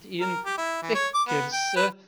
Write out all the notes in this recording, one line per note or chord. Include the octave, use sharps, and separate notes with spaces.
A#4
G4
E4
E3
C#5
D6
B3
G5
B4